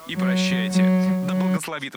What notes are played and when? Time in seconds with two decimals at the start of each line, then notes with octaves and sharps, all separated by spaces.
0.17 F#3
0.71 F#3
1.25 F#3